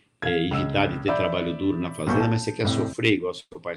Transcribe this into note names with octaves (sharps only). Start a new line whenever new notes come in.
F5 G#6
C#2 E6
D5 E5 B5 G6
B1 A#2 B3 A4 C#6 G6
A5
F2 A2 C3